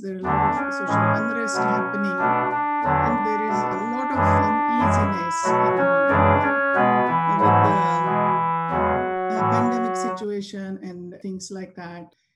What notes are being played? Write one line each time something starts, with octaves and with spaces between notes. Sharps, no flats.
E2 D3 A3 D4
C#4
A2 E3 G#3 C#4
B2 F#3 A3
B2 A3 D4
D4
E2 D3 F#3 D4
B2 A3
F#2 E3 G#3 D4
F#2 E3 G#3 E4
B2 F#3 A3 F#4
C#4 C#5
F#2 C#3 E3 G#3 D4 D5
C#4 C#5
B2 G#3 B3 B4
E3 E4
G#2 E3 F#3 A3 E4
B2 G#3
E2 C#3 F#3 G#3 F#4
A2 E3 A3